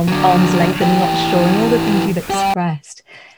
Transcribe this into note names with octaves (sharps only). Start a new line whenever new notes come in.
D3 F#3
E3 G4
G3 G4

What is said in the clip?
arm's length and not sure, and all the things you've expressed.